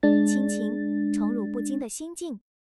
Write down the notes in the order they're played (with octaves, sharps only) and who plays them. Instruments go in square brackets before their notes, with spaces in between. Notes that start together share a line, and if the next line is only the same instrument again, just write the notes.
[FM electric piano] G#3 D4 A6